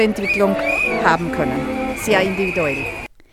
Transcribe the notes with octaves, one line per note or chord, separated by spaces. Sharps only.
D4 C#5 E5 F5
E3 A3 A#3 F#4 B4
D2 C4
D3 E3 F#3 A3 D4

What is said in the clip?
Entwicklung haben können. Sehr individuell.